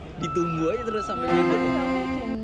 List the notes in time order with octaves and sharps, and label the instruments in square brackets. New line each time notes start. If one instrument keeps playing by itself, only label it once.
[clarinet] E6
[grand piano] F3 [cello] C4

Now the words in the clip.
Ditunggu aja terus sampai ya bego. kan nggak mungkin.